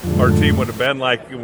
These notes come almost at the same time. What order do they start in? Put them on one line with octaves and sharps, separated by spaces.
F2 D3 G#2 A3